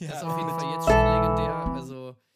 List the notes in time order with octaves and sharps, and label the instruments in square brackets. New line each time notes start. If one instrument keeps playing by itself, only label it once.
[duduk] E3
[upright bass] B1 G#3 [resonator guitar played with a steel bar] A4 E5
[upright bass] C4